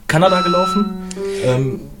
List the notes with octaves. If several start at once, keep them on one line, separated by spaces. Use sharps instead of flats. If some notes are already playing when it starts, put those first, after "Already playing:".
F#3 E6
G3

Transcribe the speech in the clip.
Kanada gelaufen. Ähm,